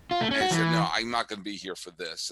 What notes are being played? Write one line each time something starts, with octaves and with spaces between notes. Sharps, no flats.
F4
A3
C#4
F#4
E3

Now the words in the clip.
and said, No, I'm not going to be here for this.